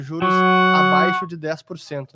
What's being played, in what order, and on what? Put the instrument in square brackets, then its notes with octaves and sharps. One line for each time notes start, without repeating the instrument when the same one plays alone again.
[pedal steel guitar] F#3 [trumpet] F#5 [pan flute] C#6